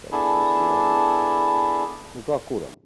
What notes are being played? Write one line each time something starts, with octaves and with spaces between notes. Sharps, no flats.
B3 D4 E4 G#4 A4